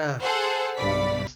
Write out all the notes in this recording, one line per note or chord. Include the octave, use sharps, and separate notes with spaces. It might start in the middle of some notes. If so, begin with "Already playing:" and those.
G#4 A4 C5 F#5
B1 G2 D5 B5 B6